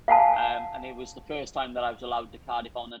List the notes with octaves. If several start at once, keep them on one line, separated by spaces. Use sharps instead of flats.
F5 F#5 G#5 A5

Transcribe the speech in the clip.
Um, and it was the first time that I was allowed to Cardiff on a